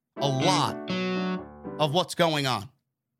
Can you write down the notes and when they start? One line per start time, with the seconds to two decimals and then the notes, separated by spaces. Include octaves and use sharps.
0.16 F#3 A3 E4 G4
0.41 B2 D3
0.65 A3 D4 F#4
0.90 B2 F#3
1.15 A3 D4 F#4
1.39 D2
1.64 D3 G3 B3